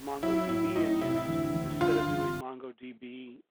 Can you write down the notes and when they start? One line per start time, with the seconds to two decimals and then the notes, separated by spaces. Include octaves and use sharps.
0.23 F#3 E4
0.49 A2 E4
0.76 A2 D#4
1.01 C3 E4
1.28 D2
1.54 D2
1.81 G2 F4
2.08 G1